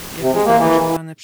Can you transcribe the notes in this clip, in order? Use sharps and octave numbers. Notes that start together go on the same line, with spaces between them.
C3
G#3
A#3
E3